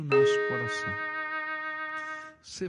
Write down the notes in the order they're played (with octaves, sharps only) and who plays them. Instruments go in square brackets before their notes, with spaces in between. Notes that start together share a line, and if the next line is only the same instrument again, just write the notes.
[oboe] D#4 [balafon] G#4